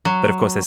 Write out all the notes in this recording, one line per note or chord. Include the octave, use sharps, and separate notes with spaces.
F#3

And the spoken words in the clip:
But of course, there's